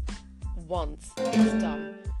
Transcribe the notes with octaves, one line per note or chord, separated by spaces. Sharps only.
C4
A#3
A3
G3